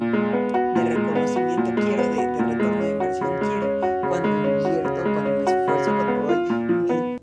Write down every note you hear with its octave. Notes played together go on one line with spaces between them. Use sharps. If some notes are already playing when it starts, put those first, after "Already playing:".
Already playing: A#2
G#3
B3
F#4
A#2
G#3
B3
F#4
A#2
G#3
B3
F#4
A#2
G#3
C#4
F#4
C#3
G#3
C#4
F#4
C#3
G#3
C#4
F#4
C#3
G#3
C#4
F#4
C#3
G#3
B3
F4
A#2
F3
B3